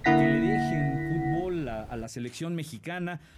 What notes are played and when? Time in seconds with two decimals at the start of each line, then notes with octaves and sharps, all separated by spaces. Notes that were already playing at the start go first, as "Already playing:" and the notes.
0.04 D3 A#3 E4 F#5 A#6 B6